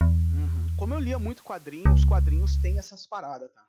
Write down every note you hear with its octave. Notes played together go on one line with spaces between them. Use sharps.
E2
C#2